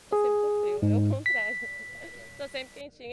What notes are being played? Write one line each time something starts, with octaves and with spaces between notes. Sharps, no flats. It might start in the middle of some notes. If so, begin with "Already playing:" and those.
G#4
G#2
B6